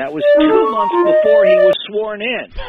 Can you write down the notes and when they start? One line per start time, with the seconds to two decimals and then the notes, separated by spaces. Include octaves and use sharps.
0.21 D5
0.36 D#4
0.48 A4
0.64 C#6
0.78 A#5
0.92 F4
1.04 D#5
1.23 D5
1.43 D#5
1.56 D5